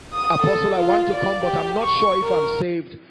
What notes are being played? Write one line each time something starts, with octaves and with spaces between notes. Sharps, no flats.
D#6
A4
F4
D5
G4
C#6
A#4